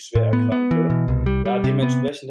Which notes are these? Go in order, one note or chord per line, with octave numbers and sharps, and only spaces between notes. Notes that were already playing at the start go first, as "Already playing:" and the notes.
A2
B3
B3
E3
B2
C2
G3
G3
C3
B3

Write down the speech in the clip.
schwer erkranke. Ja, dementsprechend